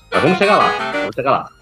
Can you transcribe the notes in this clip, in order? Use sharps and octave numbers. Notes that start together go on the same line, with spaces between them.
D#2 D4 F#4 G4 A#4 B4
F4 F#4
F#4
G#3 B3 G#4
C3 A3
D#3 F#3 G3 D4